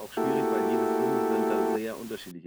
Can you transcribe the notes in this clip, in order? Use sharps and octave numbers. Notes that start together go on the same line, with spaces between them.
A3 A#3 E4 F#4 G4 A4